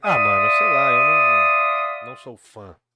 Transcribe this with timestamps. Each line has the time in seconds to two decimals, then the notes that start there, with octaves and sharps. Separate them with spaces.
0.04 D5 E5 F5 C6 D#6